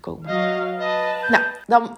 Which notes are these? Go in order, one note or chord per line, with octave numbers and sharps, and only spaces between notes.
F#3 D#5 F5
B4 D#5 A5
G6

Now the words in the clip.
komen. Nou, dan,